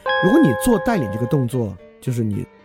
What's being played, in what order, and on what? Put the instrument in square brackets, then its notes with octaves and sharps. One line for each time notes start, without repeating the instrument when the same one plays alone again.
[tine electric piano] C5 G#5 G#6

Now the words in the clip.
如果你做带领这个动作，就是你